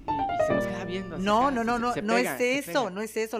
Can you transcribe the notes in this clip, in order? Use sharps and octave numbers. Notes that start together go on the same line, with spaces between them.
A5
G5
F5
D#5
A#2 G3 A#3 D5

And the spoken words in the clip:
Y, se nos queda viendo. no, no, no, no, no es eso, no es eso.